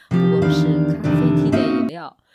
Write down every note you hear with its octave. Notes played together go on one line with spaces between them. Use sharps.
C3 F3 G4
E2 D#3 D4 F5
F2 C3 D#3 E3 D4
A#3 C4 C#4 D#4 F#4 E5